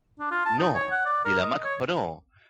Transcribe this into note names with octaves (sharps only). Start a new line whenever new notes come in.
D4
F4
A5
D#4
C#5
F#5
D5
A#4
D#5
C#5